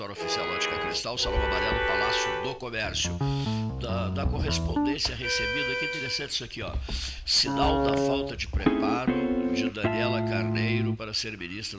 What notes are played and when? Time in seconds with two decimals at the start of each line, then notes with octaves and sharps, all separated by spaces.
0.16 D#2 E3 G#4
1.18 C#4 F#4 G4 A4 B4
2.84 D1
3.04 F2
3.21 C#3
3.46 A2
3.69 C2
3.89 F#2
4.25 B1
4.48 E2
4.76 D4
5.23 B4 G6 D7
7.46 C#3
8.66 A3 C4 C#4 D#4 E4 G#4
9.07 B3 C4 F4 A4 C5 C#5
9.84 A2 F4 E5 F#5 A5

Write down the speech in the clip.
hora oficial Ótica Cristal, Salão Amarelo, Palácio do Comércio. Da, da correspondência recebida, que interessante isso aqui, ó. Sinal da falta de preparo de Daniela Carneiro para ser ministra